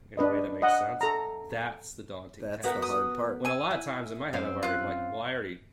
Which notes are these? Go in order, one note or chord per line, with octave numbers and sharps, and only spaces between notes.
D4 B4 D#5
D#5 F#5
A4 A#5
B3 F#4 A#4
D#6
G#5 E6
E4
F#2 C4 F5
F4 F#6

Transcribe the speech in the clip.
in a way that makes sense, that's the daunting that's task. the hard part. When a lot of times in my head, I've already, I'm like, well, I already